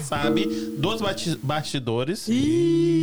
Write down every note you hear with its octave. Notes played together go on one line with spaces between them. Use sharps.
A3 D#4 E4 A#4